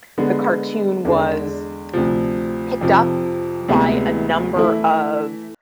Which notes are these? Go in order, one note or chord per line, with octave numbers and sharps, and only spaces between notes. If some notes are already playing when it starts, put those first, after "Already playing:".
D3 G#3 B3
E2 D3 G#3
D2 C3 F3
F2 C3 F3
D2 C3 G#3 B3 E4
E3 A3 E4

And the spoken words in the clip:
The cartoon was picked up by a number of